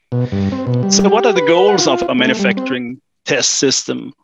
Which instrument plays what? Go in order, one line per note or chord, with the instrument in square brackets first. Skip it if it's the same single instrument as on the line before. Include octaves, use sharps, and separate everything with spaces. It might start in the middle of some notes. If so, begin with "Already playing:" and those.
[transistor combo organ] B2
G2
C4
B2
G3
G4
B4
F#5
F4
A3
G3
C4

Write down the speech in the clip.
So, what are the goals of a manufacturing test system?